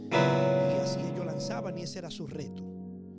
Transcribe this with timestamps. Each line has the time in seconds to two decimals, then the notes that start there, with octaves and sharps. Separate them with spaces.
0.12 A#2 C#3 E3 F#3 B3 E4